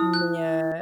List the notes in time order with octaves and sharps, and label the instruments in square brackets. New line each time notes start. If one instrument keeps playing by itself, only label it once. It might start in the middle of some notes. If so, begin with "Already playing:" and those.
Already playing: [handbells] E4 [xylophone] D#6
[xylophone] F#6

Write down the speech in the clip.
mais